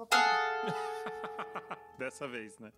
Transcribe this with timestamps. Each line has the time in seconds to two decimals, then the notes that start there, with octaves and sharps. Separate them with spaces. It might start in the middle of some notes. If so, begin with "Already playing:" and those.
0.12 G#4 A4 F5 F#5